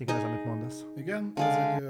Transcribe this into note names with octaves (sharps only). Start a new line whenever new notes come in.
D#4 G#4 D#5
D3 G#3 D5 F5